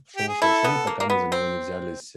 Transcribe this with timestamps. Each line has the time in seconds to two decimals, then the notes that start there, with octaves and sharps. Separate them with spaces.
0.17 G4
0.29 G#4
0.42 E4 A4
0.64 B3
0.87 A#3
1.00 A#3
1.10 B3
1.32 C4